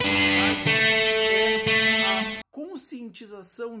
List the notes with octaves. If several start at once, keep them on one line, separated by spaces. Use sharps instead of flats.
D4 B4
A3
A3